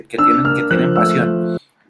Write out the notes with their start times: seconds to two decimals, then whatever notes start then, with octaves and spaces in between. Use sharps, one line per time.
0.18 D4 E6
0.44 A#3 F6
0.71 F3 F#6
0.96 A3 E6
1.22 F3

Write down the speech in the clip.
tienen, que tienen pasión.